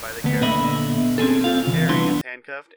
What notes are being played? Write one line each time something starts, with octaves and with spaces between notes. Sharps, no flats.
D2 B3
A#2 D3 B3 D#5 E5 B5
C4 C#4 G#4 A4
C4 F4 F5
E2 C#3
C2 B3 D4 E4 C6